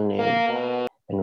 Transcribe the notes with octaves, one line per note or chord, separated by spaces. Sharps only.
A#3
B2